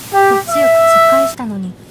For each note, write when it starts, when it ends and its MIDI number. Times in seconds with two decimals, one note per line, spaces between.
0.13 0.37 67
0.49 1.28 76